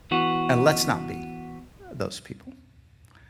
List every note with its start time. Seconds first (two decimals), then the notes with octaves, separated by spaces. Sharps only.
0.11 E3 B3 F#4